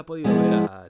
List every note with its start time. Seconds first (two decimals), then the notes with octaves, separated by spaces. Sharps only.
0.24 F3 G#3 B3 E4